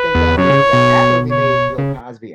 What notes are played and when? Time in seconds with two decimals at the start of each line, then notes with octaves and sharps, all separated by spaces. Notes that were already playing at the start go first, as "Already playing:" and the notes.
Already playing: B4
0.15 E2
0.38 F#2 C#5
0.49 C#3
0.73 B2
1.31 C#5
1.78 C#3